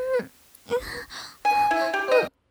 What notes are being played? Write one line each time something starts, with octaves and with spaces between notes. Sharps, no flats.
G#5
E4
G4
D#5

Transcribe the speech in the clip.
嗯，啊啊啊